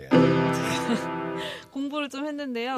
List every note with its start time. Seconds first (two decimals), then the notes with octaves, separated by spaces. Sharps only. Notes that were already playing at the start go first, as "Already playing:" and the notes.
0.11 F2 C3 E3